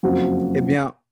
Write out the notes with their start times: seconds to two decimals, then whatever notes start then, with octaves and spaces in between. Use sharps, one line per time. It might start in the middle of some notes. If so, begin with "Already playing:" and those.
0.03 F#1 F2 C#3 F3 F#4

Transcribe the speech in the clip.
Eh bien,